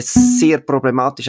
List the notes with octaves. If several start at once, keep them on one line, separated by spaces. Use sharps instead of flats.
B3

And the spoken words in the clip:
sehr problematisch